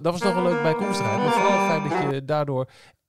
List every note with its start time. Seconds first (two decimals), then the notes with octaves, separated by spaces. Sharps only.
0.21 A#3
0.36 B3
0.50 A#3
0.79 G3
1.18 B3
1.27 A#3
1.37 G3
1.90 E3
1.94 F#3